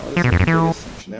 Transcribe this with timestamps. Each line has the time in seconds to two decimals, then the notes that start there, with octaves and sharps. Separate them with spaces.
0.16 F3
0.24 B2
0.32 F2
0.40 F#2
0.47 E3